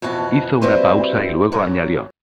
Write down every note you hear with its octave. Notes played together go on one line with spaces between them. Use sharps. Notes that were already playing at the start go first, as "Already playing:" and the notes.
F2 B2 E3 F#4 A5
G3 C4 E4 F#4 B4 C5
F#2 F#3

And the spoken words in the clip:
Hizo una pausa y luego añadió.